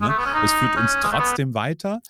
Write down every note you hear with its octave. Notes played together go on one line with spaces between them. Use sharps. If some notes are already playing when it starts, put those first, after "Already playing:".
G#3
A3
B3
C#4
D#4
C#4
G#3
A3
B3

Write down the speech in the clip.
Ne? Es führt uns trotzdem weiter.